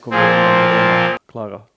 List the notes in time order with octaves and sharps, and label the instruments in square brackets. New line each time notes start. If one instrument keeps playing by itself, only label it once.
[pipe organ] A#2 F3 C4 G#4